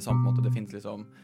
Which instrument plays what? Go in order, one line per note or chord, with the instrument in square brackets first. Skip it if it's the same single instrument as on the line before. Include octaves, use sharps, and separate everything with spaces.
[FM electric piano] B2